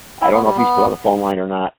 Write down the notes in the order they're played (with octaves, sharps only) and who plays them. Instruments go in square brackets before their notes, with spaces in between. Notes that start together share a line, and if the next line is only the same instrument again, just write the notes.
[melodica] E4
B3
G3
B3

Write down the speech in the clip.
I don't know if he's still on the phone line or not.